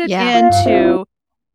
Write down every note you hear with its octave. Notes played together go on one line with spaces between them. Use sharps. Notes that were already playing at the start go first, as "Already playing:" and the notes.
F4 F5
G2
C4 E4 F4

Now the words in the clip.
it yeah. into